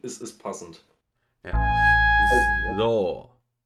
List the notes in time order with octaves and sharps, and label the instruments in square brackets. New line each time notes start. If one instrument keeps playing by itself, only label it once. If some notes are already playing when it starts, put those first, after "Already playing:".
[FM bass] A1 [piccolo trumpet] G#5